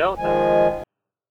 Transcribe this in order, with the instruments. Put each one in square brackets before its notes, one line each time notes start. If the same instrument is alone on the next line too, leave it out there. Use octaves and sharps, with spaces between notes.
[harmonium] D#3 F3 G#3 G#5